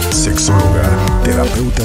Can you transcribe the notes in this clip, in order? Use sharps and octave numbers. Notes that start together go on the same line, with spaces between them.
D#3
G2
F#3
B3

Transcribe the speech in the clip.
sexóloga, terapeuta